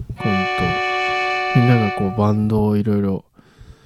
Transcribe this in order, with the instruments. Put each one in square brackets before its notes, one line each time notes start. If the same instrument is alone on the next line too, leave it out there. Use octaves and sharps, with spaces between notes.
[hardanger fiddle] F#4 D5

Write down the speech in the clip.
コント。みんながこう、バンドをいろいろ、